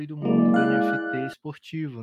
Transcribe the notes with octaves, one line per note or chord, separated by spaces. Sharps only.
F#3 G#3 A#3 E4 D5
F5 F#6